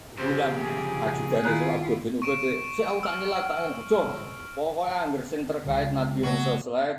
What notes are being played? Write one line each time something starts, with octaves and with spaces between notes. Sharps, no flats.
F2 C#3 G4 C5
G#4
D#3 E4 F4 A#5 F#6
C#6 D7 E7
E6 F6
C#2
C#3 F#3 A3 F#4